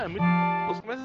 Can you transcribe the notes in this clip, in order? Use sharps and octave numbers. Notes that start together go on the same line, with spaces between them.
F3 G4 D5 F5 A5 B5